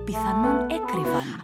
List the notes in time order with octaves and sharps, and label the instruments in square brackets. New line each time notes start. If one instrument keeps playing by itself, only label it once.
[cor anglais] A3
[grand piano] B3
[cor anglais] A4
B3
F#4
[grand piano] B3 [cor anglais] E4